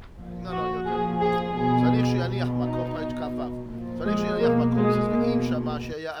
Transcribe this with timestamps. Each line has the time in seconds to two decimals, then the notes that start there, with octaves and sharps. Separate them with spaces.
0.15 A#2 F3
0.50 F#4
0.85 A#2 F3 G#4
1.21 G#4
1.57 B2 G#4
2.27 B2
2.63 D#4
2.99 B2
3.70 A#2 F3
4.06 G#3
4.41 B2 A#3
4.77 G#3
5.12 B2 A#3